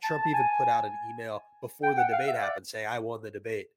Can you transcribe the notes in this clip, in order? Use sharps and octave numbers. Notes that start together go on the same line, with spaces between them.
A5
A5
G#5
G5
F#5
F5
E5
D5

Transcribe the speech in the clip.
Trump even put out an email before the debate happened saying, "I won the debate"